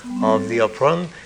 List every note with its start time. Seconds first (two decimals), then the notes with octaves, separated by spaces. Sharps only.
0.04 B3
0.10 G3
0.16 C4
0.23 A4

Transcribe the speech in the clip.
of the operon.